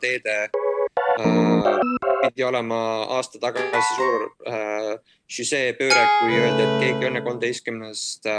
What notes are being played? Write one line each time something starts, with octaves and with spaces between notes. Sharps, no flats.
G#4 B4 C#5
B4 C#5 F5 F#5 A5
F3 A#3 D4 A#4
F#4 C#5 D5 E5 F5 G5
B3 E6
G4 C5 C#5 E5 F5
G4 G#4 D5
B4 F#5 A5 C#6
C5 A#5 C#6
G#4 G#5 F6 C#7
C#3 A3 B4